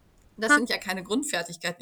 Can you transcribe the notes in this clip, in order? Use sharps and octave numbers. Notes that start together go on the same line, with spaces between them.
D4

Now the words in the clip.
das sind ja keine Grundfertigkeiten.